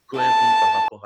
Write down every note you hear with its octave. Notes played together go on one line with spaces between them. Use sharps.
A5